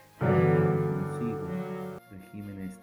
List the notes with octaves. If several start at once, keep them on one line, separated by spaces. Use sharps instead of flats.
G2 D3 E3 F#3 B3 D4
F#3